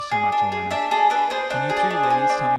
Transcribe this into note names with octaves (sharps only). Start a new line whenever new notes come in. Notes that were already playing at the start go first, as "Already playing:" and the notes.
Already playing: D5
G#4
D4
G#4
D4 E5
G#4 A4
D4 B4
G#4 C5
D4 C5
G#4
D5
D4
C5
G#4
D4